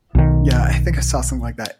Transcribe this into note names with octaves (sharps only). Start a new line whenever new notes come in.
B1 D#3